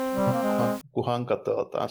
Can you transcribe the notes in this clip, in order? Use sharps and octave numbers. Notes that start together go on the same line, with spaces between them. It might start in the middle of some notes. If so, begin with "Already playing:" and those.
Already playing: C4
G3
A#3
G#3